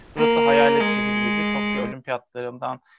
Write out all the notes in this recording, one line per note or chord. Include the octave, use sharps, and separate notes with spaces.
A#3
G#3